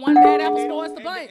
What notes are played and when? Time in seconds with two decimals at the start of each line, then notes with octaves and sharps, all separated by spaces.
0.07 D4
0.16 F#5
0.24 G#4